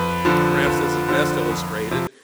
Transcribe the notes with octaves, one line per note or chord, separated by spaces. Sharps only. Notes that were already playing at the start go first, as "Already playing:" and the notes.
Already playing: F2 B4
D3 F3
F2
D3 F3
F2
C3 F3